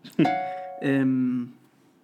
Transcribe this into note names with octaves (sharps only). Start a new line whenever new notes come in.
C#5 F5 F#5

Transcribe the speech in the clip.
ähm,